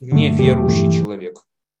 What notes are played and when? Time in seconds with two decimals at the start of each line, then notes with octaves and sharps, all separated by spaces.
0.12 G2 D3 F#3 A3
0.39 E2 B2 F#3 A3 G4
0.67 G2 E3 A3